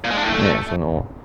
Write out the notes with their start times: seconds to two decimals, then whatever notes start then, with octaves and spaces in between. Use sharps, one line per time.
0.04 A#2
0.11 G#3
0.17 D4
0.23 A2
0.29 A3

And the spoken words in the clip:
うん、ねその